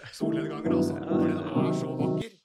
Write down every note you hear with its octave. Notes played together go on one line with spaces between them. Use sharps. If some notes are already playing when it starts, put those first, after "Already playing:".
D#3 A3 E4 G4
G2 D#3 F#3 B3 E4
G2 D#3 F#3 B3 E4
C3 D#3 F#3
C3 D#3 F#3